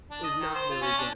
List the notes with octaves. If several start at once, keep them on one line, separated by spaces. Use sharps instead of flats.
D4
D#5
D#3
C5
F4
C#4
D4